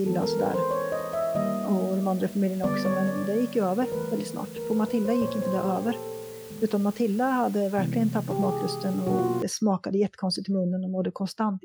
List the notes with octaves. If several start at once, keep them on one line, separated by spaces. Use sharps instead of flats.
E3 G#3 B3 A4
A#4
B4
C5
C#5
D#5
E5
D#3 G3 A#3 D#5
D3 G3 B3 D5
C#5
D5
A#4
E3 A3 B4
A#4
B4
B4
C5
A#2 F3 A#3 C#5
C5
G4
A4
D#3 G#3 B3
C3 E3 G#3 B3
G4
G#4
B2 F#3 A#3 F#4
F4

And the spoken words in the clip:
illa och sådär och de andra familjerna också, men det gick ju över väldigt snart. På Matilda gick inte det över. Utan Matilda hade verkligen tappat matlusten och det smakade jättekonstigt i munnen och mådde konstant